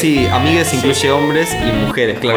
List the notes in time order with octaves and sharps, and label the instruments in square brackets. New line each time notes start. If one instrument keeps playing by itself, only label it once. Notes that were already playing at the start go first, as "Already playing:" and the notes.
[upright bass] F#2 [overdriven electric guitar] F4
[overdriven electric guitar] F#4
F4
A4
A#4
A#4
A4
[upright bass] A2 [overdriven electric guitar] F#4
[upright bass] D#3 [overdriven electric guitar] D#4
[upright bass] F3
[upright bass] C#3 [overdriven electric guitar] C#4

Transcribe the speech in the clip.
sí, amigues Sí. incluye hombres y mujeres, claro.